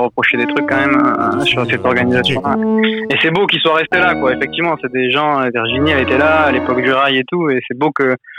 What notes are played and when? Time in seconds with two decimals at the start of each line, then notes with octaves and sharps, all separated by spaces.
0.32 D4
0.66 D4
1.13 F4
1.49 B2
1.84 F#2
2.46 A3
3.92 D#2 F#5
5.65 F2 D4 D#4 C#5